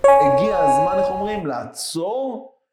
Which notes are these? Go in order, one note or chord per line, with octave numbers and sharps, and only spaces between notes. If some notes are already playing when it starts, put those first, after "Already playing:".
C#5 G#5